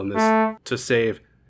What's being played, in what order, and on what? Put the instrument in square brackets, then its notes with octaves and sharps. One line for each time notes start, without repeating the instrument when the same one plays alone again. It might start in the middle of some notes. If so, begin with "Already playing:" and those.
[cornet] A3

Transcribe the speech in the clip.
in this to save